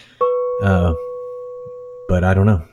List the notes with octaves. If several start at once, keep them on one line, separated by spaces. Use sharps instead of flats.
B4 C#6